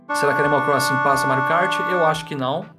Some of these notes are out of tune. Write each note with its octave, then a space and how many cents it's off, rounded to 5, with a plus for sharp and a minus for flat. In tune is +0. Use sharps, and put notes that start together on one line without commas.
D4 +0 C#6 -10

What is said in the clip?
Será que Animal Crossing passa Mario Kart? Eu acho que não.